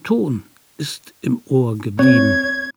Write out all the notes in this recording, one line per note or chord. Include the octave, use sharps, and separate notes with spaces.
C4 C#5 G#6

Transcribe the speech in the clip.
Ton ist im Ohr geblieben.